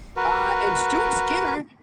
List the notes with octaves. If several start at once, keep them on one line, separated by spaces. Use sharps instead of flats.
F#4 A#4 B4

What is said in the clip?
Uh, and Stuart Skinner